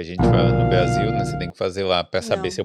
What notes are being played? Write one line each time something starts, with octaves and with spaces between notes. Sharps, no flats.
B1 A#2 D3 F3 F5